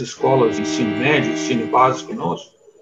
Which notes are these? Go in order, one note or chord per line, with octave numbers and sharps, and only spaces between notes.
E3 D#4 G4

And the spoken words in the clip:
escolas de ensino médio, ensino básico nosso,